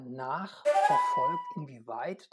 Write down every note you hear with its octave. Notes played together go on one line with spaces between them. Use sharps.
D5
G5
G#5
B5